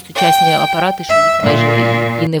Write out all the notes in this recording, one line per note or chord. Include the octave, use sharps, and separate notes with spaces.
G5
E5
A#2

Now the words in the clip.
сучасні апарати, що їх майже і, і не